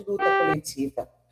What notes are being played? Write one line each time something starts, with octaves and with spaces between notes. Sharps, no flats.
G4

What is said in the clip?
luta coletiva.